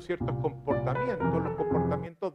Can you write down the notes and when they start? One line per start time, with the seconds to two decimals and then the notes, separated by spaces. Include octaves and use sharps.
0.20 C2 A#2
0.70 C2 A#2 D5
0.95 B4
1.08 B4
1.20 F2 C3 E3 A#4
1.33 A4
1.45 A4
1.58 G#4
1.70 F2 C3 E3